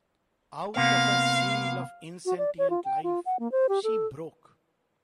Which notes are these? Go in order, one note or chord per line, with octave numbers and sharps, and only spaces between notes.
C3 A#3 B3 F5
F#4
D5
C#5
F4
G5
F4
F#5
A#3
C5
G4
A4